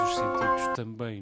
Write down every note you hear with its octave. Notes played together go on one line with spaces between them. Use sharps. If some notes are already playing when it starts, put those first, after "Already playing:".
Already playing: F4 C#5 C#6
C4
C#6
C4 C5 C6